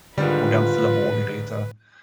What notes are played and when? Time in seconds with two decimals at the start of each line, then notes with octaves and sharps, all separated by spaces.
0.18 G#2 D3 D#3 G3 F4 B4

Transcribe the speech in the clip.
modernste Laborgeräte.